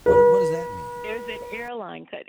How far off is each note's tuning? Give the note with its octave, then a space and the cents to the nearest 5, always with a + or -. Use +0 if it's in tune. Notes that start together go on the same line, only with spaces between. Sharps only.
B4 -40